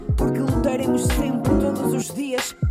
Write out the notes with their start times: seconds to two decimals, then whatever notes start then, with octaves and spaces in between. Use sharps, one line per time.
0.19 C#3 F#3 B3 D#4
0.51 B2 A#3 E4
0.84 B2 F#3 B3 D#4
1.17 D#3 A#3 C#4
1.49 G#2 F#3 C#4 E4
1.82 D#3 F#3 A#3